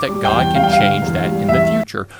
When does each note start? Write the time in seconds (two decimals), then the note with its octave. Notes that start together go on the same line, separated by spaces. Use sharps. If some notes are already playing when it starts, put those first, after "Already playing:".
Already playing: D6
0.09 G3
0.25 G5
0.32 E2
0.55 G3 F5
0.64 G5
0.73 F5
0.79 D3
1.02 E2
1.25 G3
1.49 E2 E5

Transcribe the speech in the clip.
that God can change that in the future,